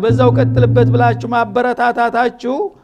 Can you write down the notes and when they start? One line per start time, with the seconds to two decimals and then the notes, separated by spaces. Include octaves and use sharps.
0.09 A#2 C4
0.26 C#4
0.33 C4
0.57 A#2 C#4
0.80 C4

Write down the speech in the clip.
በዛው ቀጥልበት ብላችሁ ማበረታታታችሁ